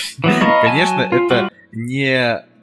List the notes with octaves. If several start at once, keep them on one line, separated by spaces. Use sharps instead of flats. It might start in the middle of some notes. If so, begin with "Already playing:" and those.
E3 F#3 B3
D#5 F5 A#5 B5 C#6
F#3 G#5 A5
F4
G3 F4 F#4